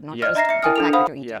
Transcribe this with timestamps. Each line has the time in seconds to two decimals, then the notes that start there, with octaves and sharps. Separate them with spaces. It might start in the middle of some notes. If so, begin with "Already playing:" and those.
0.22 D5 D#5 F6
0.35 D#5 E5 A#5 A#6 C7
0.49 E5 C#7
0.62 E4 A#4 G5 G#5 D#6 F6
0.76 D4 A4 F7
0.93 C5 F5 F#5 B5 D#6